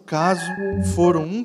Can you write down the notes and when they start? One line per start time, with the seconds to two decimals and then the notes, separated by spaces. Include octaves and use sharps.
0.20 A5
0.38 G#5
0.57 G3
0.72 F#2
1.04 C#5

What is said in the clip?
caso, foram um